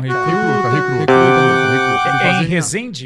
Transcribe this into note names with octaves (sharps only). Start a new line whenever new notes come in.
F#4
C3 F#5 G5 D6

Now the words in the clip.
Recruta, recruta? recruta, recruta, mesmo? recruta. É, Fui é em Resende?